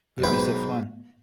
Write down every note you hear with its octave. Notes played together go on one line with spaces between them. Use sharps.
B1 G#2 B4 G5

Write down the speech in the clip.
Würde ja. mich sehr freuen.